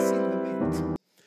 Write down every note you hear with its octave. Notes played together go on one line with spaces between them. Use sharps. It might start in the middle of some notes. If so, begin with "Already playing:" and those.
Already playing: G3 C4 E4 B4
E2 D#3 G3